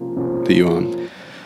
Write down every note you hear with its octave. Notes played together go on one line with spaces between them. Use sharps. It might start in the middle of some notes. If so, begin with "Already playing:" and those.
Already playing: C3 F3 A#3 C#4 F4
C3 F3 A#3 C#4 F4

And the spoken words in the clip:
that you own.